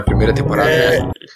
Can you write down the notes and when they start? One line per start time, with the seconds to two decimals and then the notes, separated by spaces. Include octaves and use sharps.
0.07 A#1
0.23 C#3
0.46 D#3
0.64 C3
0.85 B2
0.99 F#2